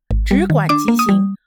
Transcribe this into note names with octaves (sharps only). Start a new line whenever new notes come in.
G#1
G3
D#3
D4 D6
A#3
D#6
G3